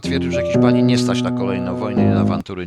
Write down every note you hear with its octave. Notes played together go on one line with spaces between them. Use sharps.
F2
D5
B2
G#1